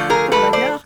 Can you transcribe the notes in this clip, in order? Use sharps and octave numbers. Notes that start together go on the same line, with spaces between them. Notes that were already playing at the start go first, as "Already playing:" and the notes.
Already playing: D3 F3 A3
G#4 A#4
A4 B4
C5 D5